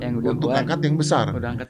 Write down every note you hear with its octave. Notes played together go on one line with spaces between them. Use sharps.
A#2 D3
A2 C3
C3 D#3
D3 F3
F3 A3
D3 F3
D3 F3
F2 A2
A#2
A2 C3